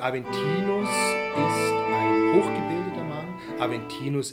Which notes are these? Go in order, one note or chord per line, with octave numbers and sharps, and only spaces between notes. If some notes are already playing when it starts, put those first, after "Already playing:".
B2 G3 B3 G4 B4
B2 G3 B3 A4 D5
A2 E3 B3 A4 D5
A2 A3 E4 A4
A2 A3 D4 G4
B2 B3 E4
D3 B3 E4